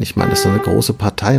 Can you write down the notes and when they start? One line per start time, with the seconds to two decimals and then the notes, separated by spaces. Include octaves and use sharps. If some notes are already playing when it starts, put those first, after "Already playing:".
0.19 G4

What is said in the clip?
Ich meine, das ist eine große Partei.